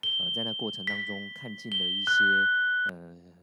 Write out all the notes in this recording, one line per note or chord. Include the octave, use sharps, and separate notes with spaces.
G7
B6
G7
F#6